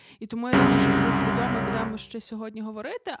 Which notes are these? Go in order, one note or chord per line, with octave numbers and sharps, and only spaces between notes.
C2 F#2 C#3 G3